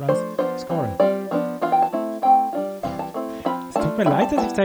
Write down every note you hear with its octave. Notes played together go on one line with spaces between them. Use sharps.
F3 A3 D4 C5
F3 B3 D4 F4 C5
E3 G3 C4
G3 C4 F4 D5
F3 B3 D4
E3 B3 D4 F4 F5
G5
A5
A3 C4 E4
A3 C4 E4 G5
G3 D4 F4
E3 G3 C4 F5
A5
A3 C4 E4
F3 C4 F4 B5
A3 D4 F4 A5
G3 C4 E4 B5
A5
G3 B3 E4 A5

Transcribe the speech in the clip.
Runs scoren. Es tut mir leid, dass ich da